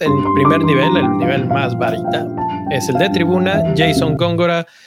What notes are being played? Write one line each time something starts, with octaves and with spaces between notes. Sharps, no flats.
G2 C6
G3
C6
G2
E3 D6
G2 C6
G3 A#5
G2
E3 G5
F3 F5
A#2
A#2 F5
F3
F3 E5
A#2
G5
A#2 F5
F3
F3 A5
G2
G2 G5
F3
F3 F5
G2
G2
F3
E2 E5
G3
E2 F5
C3